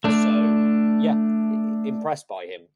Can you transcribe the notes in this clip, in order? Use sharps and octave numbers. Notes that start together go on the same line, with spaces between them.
A3 D4